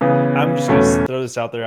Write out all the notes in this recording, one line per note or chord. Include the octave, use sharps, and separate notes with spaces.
C#3 E3 B3
E2 B2 A3 C#4